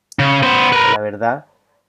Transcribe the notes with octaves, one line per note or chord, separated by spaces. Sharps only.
C#3
B3 C5
A#4 B4